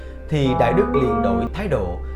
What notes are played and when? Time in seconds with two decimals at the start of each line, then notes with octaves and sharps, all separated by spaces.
0.39 E3
0.70 B3
0.94 A#3 G#4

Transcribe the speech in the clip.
thì Đại Đức liền đổi thái độ